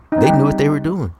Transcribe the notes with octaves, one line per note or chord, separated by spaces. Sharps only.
D#4
C4
G4
G3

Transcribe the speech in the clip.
They knew what they were doing.